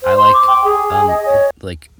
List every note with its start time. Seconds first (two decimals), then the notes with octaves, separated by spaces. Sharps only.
0.03 C5
0.17 C6
0.33 D6
0.48 G5
0.64 G#4
0.93 G#5
1.08 D#5
1.26 C#5